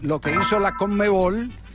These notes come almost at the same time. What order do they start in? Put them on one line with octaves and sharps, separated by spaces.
G6 C7 A6 E6 B5